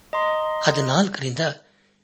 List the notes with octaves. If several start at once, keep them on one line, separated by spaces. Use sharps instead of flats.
D#5 A#5 C6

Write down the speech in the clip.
ಹದಿನಾಲ್ಕರಿಂದ